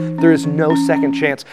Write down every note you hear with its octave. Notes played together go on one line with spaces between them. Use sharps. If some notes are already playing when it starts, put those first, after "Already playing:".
Already playing: E3 D#4
C#4
E3
C#4
C#4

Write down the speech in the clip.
There is no second chance.